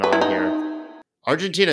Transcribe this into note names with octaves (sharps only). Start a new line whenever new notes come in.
B4
E4
D#4